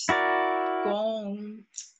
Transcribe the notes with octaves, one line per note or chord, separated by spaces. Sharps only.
E4 F#4 A#4 D5